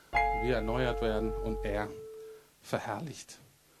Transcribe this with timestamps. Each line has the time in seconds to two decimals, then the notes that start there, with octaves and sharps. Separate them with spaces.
0.13 F#1 A4 F5 G#5 C7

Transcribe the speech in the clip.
und wir erneuert werden und er verherrlicht